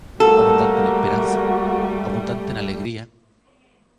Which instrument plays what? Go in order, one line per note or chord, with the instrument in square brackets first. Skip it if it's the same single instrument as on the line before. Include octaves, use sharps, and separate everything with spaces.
[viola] G3 A3 [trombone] A#3 [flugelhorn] F#4 [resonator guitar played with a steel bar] A4